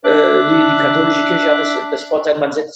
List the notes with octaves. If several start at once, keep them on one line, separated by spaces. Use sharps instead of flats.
D4 E5 D6 F#6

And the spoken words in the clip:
Äh, die, die katholische Kirche hat das, das Vorteil, man setzt